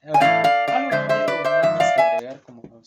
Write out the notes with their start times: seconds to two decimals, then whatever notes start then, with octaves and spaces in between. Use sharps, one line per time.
0.14 G#5
0.20 A2 E3 A3 C4 D5 F5
0.44 D5 F5
0.68 D5 F5
0.91 F2 D3 G#3 C5 E5
1.09 C5 E5
1.28 B4 D5
1.44 C5 E5
1.63 G#2 F3 E5
1.80 D5 F5
1.98 E5 G#5